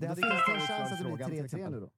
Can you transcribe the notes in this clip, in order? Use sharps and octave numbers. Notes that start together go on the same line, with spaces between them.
F5
C5
E5
C6
G5